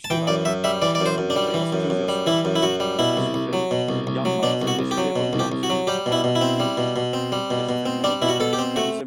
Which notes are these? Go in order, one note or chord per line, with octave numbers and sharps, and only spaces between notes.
A5
E3 G5
F#2 D5
F#2 E5
G3 E5
E3 D5
D5
F#2
C5
F#2
D4
G3
E3
F#2
F#2
G3
E3 E4
F#2
E4
F#2 F#4
G3
B2 E4
C2
C2
F#3
B2
C2
C2
F#3
B2 D4
C2
F#4
C2
G4
F#3
B2
C2
G4
C2
F#4
F#3
G3 G4
B2
E4
B2
E4
C4
G3
B2
B2
C4
G3
B2
B2
C4
G3 D4
B2 E4
F#4
B2 A4
G4
C4
A3 F#4